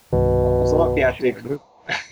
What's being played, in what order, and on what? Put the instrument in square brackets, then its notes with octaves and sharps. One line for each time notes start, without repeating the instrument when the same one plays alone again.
[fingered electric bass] C2 G2 D#3 [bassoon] B2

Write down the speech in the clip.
az alapjáték...